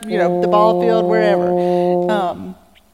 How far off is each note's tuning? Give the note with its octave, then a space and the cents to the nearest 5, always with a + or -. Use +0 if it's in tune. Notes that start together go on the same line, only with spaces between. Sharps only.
F3 +25